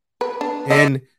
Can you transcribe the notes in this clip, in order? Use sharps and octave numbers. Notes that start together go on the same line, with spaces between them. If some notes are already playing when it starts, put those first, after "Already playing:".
B4
D4
D3 D#5